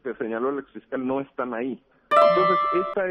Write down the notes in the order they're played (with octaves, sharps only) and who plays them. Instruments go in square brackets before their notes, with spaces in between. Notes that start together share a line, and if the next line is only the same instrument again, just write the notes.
[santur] D5
E5
C6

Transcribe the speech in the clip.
que señaló el exfiscal no están ahí. Entonces, esta